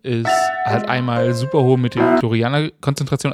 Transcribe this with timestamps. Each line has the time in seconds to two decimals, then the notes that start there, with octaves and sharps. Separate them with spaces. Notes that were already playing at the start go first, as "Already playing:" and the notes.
0.25 E5 F#5 A6 F7
0.70 G#3
1.16 C5
1.97 B1 B2 E4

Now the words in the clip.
ist halt einmal super hohe Midichlorianer-Konzentration.